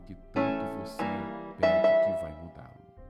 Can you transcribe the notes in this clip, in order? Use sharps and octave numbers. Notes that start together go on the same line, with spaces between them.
E3 A3 C#4
E3 G3 A#3
E3 G3 E5
E5